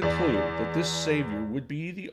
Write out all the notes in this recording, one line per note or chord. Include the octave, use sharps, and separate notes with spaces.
E2 D5